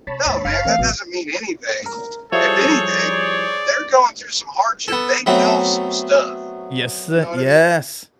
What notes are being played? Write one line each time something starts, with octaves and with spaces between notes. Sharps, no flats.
C3 C#5 A5 B5
D#2 G#2
F#1 F5
E3 A3 C4 A#4 C#5
A1 C3 F#3 B3
A#4
F3 G3 E4 G#4 A4 C5 C#5
D5
B3 A4
F#3 A3 B3 C4